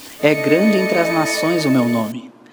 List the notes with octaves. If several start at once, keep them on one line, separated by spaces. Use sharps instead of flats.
A3 E4 D5 D#5 A6 C#7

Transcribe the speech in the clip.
é grande entre as nações o meu nome,